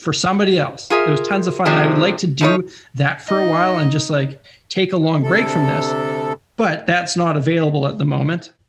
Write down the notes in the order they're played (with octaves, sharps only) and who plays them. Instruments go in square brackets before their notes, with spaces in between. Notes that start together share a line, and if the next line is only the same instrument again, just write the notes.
[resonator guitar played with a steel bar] F4 G#4 A#4 E5
C3 F3 G#3 A3 C4 D4
F3 A3 D#4 A#4 C#5
[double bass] D#4 [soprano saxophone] D#5
[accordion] D2 C3 A4